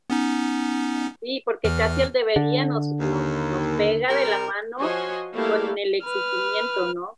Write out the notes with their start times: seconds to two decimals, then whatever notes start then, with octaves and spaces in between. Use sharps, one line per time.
0.10 B3 C#4 D#4
1.64 E2 E3 F6
2.36 D3
2.99 D#2
4.08 C3 G3 A#4
4.79 F3 F#4 C#5 D#5 G#5 C6
5.32 G3 A3 A#3 E4 G4 F5
6.05 B4 F6